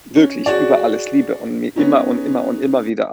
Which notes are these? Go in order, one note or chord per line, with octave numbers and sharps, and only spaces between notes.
C#4
F#4 G#4 C#5 D5
B3 C#4 D#4